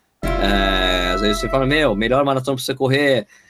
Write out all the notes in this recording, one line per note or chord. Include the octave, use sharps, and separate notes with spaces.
F1 G3 E4 F4 E5